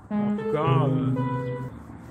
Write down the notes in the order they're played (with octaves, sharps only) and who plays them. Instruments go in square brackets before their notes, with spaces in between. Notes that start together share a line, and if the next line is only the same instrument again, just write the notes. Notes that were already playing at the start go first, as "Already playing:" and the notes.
[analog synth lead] G#3
A4
[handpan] C3 G#4 [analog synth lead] D#3
[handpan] B2
[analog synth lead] B4